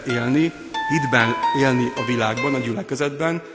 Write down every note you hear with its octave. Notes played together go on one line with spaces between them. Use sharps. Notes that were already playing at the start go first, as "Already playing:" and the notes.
F5
A5
E4
A#5
C5
C5